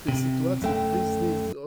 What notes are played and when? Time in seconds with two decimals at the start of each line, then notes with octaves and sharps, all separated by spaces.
0.08 C3
0.62 F#2 A3 G5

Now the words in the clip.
tej sytuacji, wyjść z niej z